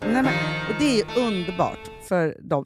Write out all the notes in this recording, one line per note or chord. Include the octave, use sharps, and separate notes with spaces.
G2 C3
D#3 F3 F4
A3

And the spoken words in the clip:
Nej, men- Och det är ju underbart för dem.